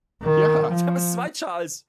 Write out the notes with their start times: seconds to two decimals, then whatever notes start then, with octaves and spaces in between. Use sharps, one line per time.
0.22 D#3
0.71 F3